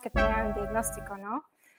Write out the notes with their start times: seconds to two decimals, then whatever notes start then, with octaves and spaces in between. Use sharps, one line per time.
0.14 G1 C#2 C#5 E5 G5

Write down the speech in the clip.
que tener un diagnóstico, ¿no?